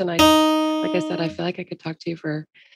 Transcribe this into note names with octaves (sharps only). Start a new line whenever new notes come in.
D#4